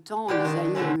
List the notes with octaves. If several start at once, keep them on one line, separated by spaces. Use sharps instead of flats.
B2 G#3 G4 D5
D#3 D4
B2 D3 A3 C4 C#4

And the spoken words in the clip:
temps, Isaïe a eu